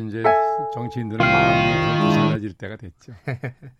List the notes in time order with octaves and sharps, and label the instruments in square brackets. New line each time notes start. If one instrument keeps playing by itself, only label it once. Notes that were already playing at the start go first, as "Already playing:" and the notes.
[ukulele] A4 E5 G#5
[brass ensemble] C2 [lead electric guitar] D#3 G5 [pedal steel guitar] F4 F5
[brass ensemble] G#3 D4 E4